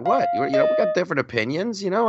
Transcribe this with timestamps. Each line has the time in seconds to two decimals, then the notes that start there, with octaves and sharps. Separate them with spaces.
0.06 F5
0.54 D#5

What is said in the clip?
What? You, you know, we got different opinions, you know.